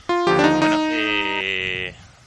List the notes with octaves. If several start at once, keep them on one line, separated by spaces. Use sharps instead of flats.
F4
D#2 D3 F3 G4
D4
D#4
D#4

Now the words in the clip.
Bueno, eh,